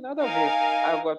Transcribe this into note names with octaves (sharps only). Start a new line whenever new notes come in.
D#4 A#4 F5 G#5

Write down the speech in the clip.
nada a ver. Agora